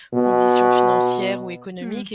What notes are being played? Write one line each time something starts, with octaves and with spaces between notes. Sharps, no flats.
B2